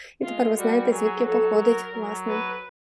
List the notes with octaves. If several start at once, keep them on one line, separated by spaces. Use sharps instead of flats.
G#3 F4
G3 F#4
F#3 G#4
F#3 A4
A#4
F#3
B4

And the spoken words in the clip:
І тепер ви знаєте, звідки походить власне